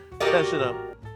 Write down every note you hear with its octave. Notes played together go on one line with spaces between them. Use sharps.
F#4 G4 A#4 D5 D#5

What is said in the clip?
但是呢，